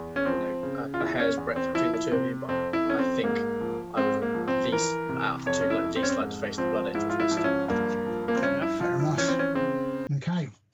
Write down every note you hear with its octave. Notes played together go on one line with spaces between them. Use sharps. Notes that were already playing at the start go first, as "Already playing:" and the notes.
Already playing: E2
C#4
F3 C4
C#3
F4
E2 E4
C#4
E2
C4
F3 E4
E4
C3 C4
F2 C4
E4
F2 C#4
C4
G#2 A#3
F3
G#2 C4
A#3
F3
C4
E3 A#4
C3
F2 C#5
C#4
E4
F2
C4
C#4
C4
G#2
F3 C4
G#2 E4
F4
E4
F3
E4
C#4
G2 A#3
F3
A#3
C4
G2 C#4
E4
F3 F4
E4
E3 C#4
C4
C#4
C#3 C4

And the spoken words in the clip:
you know a, a hair's breadth between the two of you, but I think I would least out of the two, like least like to face the Blood Angels list. Fair enough. Fair enough. Okay.